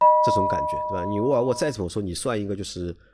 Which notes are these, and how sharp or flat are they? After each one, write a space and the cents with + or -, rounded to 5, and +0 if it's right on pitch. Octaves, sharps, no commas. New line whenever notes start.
D#5 -15 B5 -25